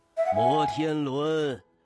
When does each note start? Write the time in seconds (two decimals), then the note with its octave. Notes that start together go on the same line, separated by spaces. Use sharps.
0.17 E5
0.26 F#5
0.35 G#5